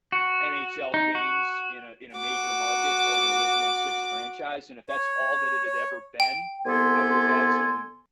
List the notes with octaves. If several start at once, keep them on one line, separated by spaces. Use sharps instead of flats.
F#4
D#4
F#4
F#4 D6
C#5
C#5
G5
C2 B3 A4 D5 G#5 C6